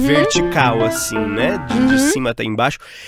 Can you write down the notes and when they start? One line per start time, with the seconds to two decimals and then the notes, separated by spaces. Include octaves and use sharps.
0.15 D5
0.35 F3
0.59 C3
0.80 E4
0.95 F6
1.16 A3
1.39 E2
1.70 D2
1.90 G6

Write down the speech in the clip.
vertical, assim, né? De, de Uhum. cima até embaixo.